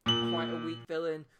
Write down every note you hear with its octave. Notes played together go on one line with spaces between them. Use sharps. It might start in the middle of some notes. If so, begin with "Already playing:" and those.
A#2 F#7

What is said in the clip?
quite a weak villain.